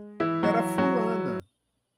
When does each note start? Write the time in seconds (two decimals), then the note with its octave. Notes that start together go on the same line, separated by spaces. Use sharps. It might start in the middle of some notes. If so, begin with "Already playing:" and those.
Already playing: G#3
0.20 E3 E4
0.43 F#3 F#4
0.78 F#3 F#4